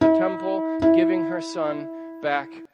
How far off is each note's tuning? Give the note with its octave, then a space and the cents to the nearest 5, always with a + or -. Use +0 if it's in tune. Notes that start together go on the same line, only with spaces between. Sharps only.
E4 -40
E4 -10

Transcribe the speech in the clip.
the temple giving her son back